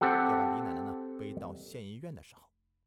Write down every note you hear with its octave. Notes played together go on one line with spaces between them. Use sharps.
C4 G4 A4 F#5